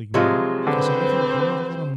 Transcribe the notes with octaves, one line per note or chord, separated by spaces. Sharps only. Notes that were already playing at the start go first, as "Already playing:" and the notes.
C3 F3 F#3 G#3 F4
D3 C4 B4 C5